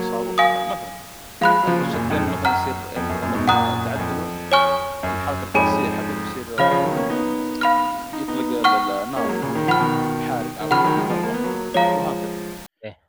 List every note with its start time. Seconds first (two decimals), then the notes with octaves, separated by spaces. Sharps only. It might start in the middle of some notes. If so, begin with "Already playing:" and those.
Already playing: F#3 A#3
0.38 F5 G#5 D#6
1.41 F3 G#3 F5 B5 F#6
1.62 F#3
1.67 C#3 F3
1.80 A#2 C#3
1.93 F#2 A#2
2.10 F2 G#2
2.28 F#2
2.45 F#5 A#5 F6
2.96 F2
3.09 F#2
3.22 F#2 A#2
3.35 G#2 B2
3.48 F#2 A#2 F#5 A#5 D#6 F#6
3.95 F#2
3.99 F2
4.52 C#5 G#5 C#6 F6
5.03 F#2
5.54 F2 G#2 G#4 C#5 G#5 B5
6.58 C#3 F3 C#5 F5 B5 F6
6.71 C#3 F3
6.83 D#3 F#3
6.91 B3
6.97 A#3 C#4
7.10 B3 D#4
7.61 F5 B5 F6
8.13 D#4
8.28 B3 D#4
8.64 F#5 C#6 F6
9.16 A#3 C#4
9.24 G#3
9.29 F#3 A#3
9.42 A#2 C#3
9.55 D#3
9.67 F3 F#5 B5 F6
9.80 B2 D#3
10.60 D#3
10.71 C#3 F3 F#5 B5 F6
10.84 D#3 F#3
10.97 F3 G#3
11.10 F3 G#3
11.23 A#3
11.34 B3
11.44 F#3 A#3
11.74 F3 G#3 C#5 F5 A#5